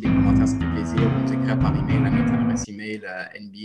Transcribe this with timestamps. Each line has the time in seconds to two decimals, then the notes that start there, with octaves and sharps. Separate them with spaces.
0.05 A#1 G#2 E3 C4
0.60 E2
1.01 C3 A#3
1.60 F1 E2 D3
1.89 B2 D#3 C4 C#4
2.11 A1 A#3 B3